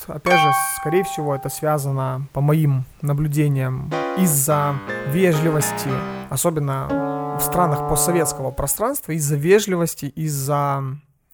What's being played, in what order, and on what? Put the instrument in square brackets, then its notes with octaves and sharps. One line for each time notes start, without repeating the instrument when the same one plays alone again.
[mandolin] G5 C#6
[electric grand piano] C#4 F4 B4 D#5 G5 C#6
G2 D#6
A#2 G#3 C5 A6
D#3 C4 D#4 G#4 A#4 D#6
A#1 G#3 G#5 A#5 A6
C2 G3 D#6
[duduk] D3 [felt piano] C#4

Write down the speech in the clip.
Опять же, скорее всего, это связано, по моим наблюдениям, из-за вежливости, особенно в странах постсоветского пространства, из-за вежливости, из-за